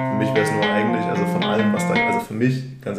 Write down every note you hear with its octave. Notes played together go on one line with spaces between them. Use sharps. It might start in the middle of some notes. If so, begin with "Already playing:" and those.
Already playing: C3
D#3
G#3
F3
F3
G#3
G#3
F3
A#3